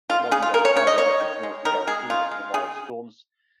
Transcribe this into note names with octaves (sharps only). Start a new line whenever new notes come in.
G#3 F4
C#3 G#4
F4
A#3 A#4
C#5
C#3 C#5
D#5
A#3 C#5
D#3
G#3
D#3 A#4
G#3 G#4
C#3 F4
G#3
C#3 G#4